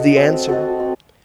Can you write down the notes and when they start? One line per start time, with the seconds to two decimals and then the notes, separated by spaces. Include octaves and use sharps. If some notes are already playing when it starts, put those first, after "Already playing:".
Already playing: F#4 A4 D#5
0.16 C4
0.48 F#4 A4 D#5
0.80 C4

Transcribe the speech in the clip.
the answer.